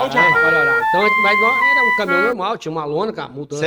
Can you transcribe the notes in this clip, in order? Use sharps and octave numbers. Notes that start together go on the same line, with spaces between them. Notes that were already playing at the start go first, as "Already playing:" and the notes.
B5
A#4
A5
C6
B5
C#4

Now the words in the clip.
Pau de arara. Né? Pau de arara. Então, mas era um caminhão normal, tinha uma lona, aquela mudança.